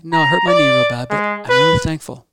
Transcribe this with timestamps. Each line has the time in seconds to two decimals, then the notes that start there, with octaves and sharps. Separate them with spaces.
0.13 A#5
0.48 D5
1.10 G#3
1.49 B4